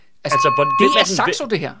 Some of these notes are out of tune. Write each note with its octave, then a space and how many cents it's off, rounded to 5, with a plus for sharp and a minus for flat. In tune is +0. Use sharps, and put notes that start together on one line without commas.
C#6 -30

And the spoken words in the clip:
Altså, hvor, det er Saxo, det her.